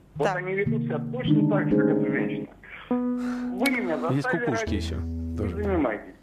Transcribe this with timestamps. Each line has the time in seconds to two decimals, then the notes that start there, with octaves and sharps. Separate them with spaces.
0.16 D#3
0.66 C3 D#3 A#3
1.24 D3 D#3 G3 G#3 D4 D#4
1.71 G3 A3 C#4 D#4 G#4 C5
2.91 B3
4.67 E2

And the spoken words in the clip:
Вот Так. они ведут себя точно так же, как эта женщина. Вы меня заставили Есть кукушки родить, еще не тоже. занимайтесь.